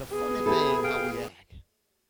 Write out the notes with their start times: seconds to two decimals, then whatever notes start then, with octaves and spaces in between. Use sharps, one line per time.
0.12 B3 G#4
0.46 E4 G4 A4
0.84 F5 G5